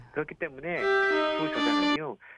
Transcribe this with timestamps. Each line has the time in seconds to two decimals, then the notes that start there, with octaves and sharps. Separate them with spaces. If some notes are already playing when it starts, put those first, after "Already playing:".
0.78 G4 E5
1.14 D#4
1.54 D4 D5